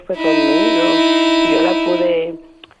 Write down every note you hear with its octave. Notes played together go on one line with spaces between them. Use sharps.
D#4 E4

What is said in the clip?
fue conmigo. Yo la pude